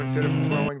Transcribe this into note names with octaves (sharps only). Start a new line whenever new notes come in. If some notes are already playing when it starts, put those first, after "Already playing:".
Already playing: C3
D#3
G#3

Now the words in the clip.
instead of throwing